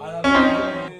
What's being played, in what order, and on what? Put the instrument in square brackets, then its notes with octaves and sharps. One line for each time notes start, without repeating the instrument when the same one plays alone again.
[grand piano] C#4
C4 D#4